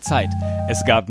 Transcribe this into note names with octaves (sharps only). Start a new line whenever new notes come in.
F#2 D3 F3 G#3 G#5
G5
D#5
G5
G5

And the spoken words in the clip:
Zeit. Es gab